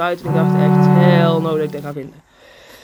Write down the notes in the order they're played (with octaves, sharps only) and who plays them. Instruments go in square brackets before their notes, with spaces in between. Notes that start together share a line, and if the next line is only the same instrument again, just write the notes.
[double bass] D3 F#3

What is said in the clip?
uit. En ik dacht echt, heel nodig dat ik dat ga vinden.